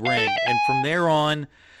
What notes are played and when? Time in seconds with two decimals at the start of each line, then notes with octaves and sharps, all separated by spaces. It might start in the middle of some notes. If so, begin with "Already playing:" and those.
0.07 F5
0.17 A4
0.27 G5
0.38 E5
0.48 G#5